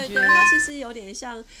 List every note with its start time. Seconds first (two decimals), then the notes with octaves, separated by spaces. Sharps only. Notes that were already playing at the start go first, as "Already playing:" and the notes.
0.16 G6
0.23 A6
0.29 C6
0.35 D#7
0.41 A6